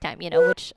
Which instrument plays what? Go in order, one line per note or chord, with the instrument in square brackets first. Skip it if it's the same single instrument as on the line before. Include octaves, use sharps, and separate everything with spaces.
[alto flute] B4